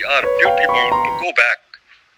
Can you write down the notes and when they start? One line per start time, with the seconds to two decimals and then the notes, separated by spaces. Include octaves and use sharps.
0.23 B4 C#5
0.45 F5 G5
0.69 B5 C#6
0.92 A#5 C6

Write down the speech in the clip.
are duty bound to go back